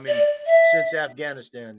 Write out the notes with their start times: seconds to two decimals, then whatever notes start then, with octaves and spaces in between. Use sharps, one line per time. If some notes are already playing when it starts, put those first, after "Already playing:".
0.07 D5
0.46 E5